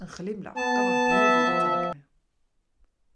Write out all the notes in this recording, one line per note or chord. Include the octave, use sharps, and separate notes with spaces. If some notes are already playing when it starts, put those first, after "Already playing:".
B3 A5
E5
F3